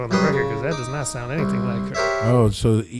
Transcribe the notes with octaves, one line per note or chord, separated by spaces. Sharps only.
F#2 F#3 G3 B4 C6 D#6
C#3
D#4 D6
C2
G4 A#4 C5 C#5 E5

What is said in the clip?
on the record because that does not sound anything like her." Oh, so